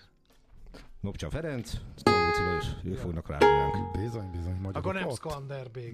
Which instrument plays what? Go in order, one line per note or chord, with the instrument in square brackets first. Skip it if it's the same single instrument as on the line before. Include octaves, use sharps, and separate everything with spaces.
[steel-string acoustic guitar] G#4
[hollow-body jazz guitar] G#4 A#4